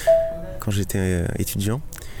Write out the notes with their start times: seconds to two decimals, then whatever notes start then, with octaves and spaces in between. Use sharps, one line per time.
0.07 E5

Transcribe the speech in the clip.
quand j'étais euh, étudiant.